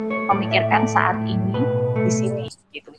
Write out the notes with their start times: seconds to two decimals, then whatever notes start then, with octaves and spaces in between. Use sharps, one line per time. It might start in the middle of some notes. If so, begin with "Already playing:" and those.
Already playing: A3
0.10 C#5
0.31 A2 D5
0.51 E5
0.72 A3 D5
1.13 A2
1.54 B2 B4
1.96 A3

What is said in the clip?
memikirkan saat ini di sini gitu.